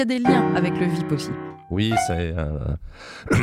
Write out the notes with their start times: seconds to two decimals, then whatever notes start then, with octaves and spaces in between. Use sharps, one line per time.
0.25 F#2 D#3 F#3 G5
1.91 F5
1.97 F#5